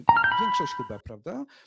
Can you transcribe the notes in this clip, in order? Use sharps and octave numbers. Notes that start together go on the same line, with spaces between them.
A#5
F6
G6
B5